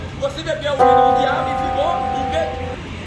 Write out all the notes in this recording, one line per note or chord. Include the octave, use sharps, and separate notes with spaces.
B3 C4 B4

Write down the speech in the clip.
você bebeu a urina do diabo e ficou e bebe,